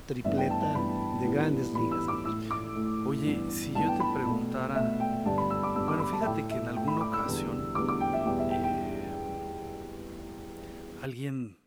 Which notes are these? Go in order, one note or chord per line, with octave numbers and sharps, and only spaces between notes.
G2 E3 B3 E5
G5
A5
A5
G2 E3 B3 B5
A2 E3 G3 B3
A2 E3 G3 B3 B5
E6
D6
A2 A3 E6
D6
A2 A3
G2 E3 B3
G2 E3 B3 A5
G5
B5
B2 A3
B2 A3 E5
G5
G2 D3 G3 B3 A5
B5
E6
D6
G2 D3 G3 B3 E6
D6
B5
A5
E5
A2 A3 G5
E5
A2 A3 G5
B5
D6
E6
E2 D3 G3 B3
E2 D3 G3 B3 D6
D6
G5
E5
E2 B2 G3 B3 G5
E5
G5
G5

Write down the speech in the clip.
tripleta de grandes ligas, Guillermo. Oye, si yo te preguntara, bueno, fíjate que en alguna ocasión eh, alguien,